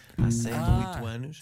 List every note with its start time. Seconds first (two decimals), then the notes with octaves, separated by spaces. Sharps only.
0.18 A#2
0.68 A#2